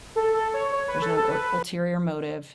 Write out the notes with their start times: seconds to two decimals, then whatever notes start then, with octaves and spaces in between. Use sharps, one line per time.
0.16 A4
0.34 A4
0.54 C#5
0.72 C#5
0.88 B4
1.02 A4
1.17 A4
1.30 B4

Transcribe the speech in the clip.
There's no ulterior motive.